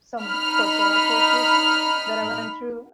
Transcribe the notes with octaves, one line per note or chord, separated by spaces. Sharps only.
D#4 B5 F6